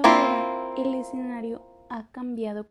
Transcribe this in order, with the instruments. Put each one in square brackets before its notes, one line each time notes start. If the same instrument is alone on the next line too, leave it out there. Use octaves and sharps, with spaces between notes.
[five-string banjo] A#3 C4 E4 F4